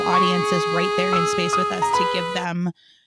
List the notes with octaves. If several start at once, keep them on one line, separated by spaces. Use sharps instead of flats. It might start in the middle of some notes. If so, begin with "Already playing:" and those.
Already playing: G#4
C#6
E6
D#6
A#5
B4 B5